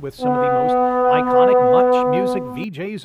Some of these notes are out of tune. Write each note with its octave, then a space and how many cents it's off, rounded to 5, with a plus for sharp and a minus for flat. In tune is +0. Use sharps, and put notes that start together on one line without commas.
B3 +20